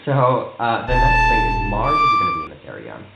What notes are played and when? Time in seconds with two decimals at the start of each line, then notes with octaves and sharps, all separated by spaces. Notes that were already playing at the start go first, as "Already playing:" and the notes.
0.89 D#1 A5
1.85 D6